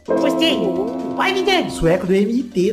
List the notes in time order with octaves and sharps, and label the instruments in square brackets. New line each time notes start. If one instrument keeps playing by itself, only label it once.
[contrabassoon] F2 [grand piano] A3 E4 C5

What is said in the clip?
Gostei. Vai, Vidani. Sueco do MIT,